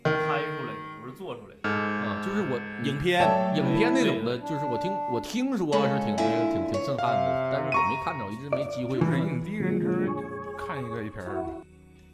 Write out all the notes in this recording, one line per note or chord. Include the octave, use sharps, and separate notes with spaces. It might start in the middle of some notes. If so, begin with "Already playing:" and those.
D#3
G#2 A4 F6
F#3 A3 A4 C#5 D5 E5 G5 A5
E4
D4
C#3 G#3 C#4 A4
A#2 D3 E4 E5 G#5
C#5
C3 F5
A#5 C#6 D#7
D5
E3
A#2 D3 F3 G#3
G#4 C#5
E4 F#4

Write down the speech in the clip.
拍出来的不是做出来的。啊？就是我影片影片那种的，就是我听我听说是挺那个挺挺震撼的，但是我没看着，一直没机会。就是影第一人称 看一个 A 片儿嘛，